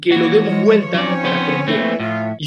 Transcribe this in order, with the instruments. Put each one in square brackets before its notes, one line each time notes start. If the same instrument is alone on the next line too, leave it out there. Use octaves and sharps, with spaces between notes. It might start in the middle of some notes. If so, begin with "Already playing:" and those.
[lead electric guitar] E3 F#4 [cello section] F3 C#5 [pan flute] A#3
[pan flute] G#3
[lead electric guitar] F#3 D5 [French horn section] C4 C#4 [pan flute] D#4
[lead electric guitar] B3 C5
[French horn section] E3 [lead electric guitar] A3 C4 [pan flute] A#3
[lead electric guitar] A2 [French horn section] F4 [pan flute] E5